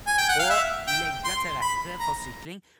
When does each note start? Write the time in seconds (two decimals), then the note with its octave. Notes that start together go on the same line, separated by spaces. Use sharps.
0.07 G#5
0.18 G5
0.29 F#5
0.39 F5
0.50 E5
0.87 G5
1.25 C6
1.62 B5
2.00 A#5